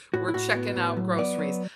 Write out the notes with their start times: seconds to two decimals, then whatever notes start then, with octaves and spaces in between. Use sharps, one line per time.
0.14 A2 F#4
0.28 E4
0.34 A2 F#4
0.55 B3
0.76 A2
0.97 F#3
1.18 B3 D5
1.39 F#3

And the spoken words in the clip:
We're checking out groceries.